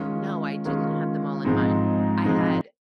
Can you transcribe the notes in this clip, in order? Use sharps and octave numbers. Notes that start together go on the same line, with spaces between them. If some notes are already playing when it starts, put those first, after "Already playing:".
Already playing: D#3 G#3 C#4 F4
D#3 G#3 C#4 F4
G#2 F3 G#3 C4 D#4
G#2 F3 G#3 C4 D#4